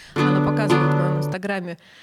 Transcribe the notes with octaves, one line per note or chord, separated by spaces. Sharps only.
D3 F#3 B3 D4
D3 F#3 B3 D4